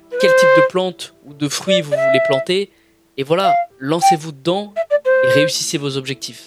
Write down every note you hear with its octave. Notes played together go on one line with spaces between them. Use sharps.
B4
C5
D5
D5
E5
F5
G5
E5
D5
C5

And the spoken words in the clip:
quel type de plantes ou de fruits vous voulez planter, et voilà, lancez-vous dedans et réussissez vos objectifs.